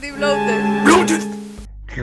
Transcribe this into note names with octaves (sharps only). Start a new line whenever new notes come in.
D3 G#3 C#4 G4 G#5 A5